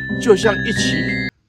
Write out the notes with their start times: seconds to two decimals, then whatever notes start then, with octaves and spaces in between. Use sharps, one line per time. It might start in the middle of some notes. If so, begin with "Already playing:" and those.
Already playing: C2 A6
0.09 B2 G3 C4
0.43 C2 G#6
0.59 A6
0.76 B2 G3 C4 A#6
0.93 B6
1.09 C7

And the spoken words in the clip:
就像一期，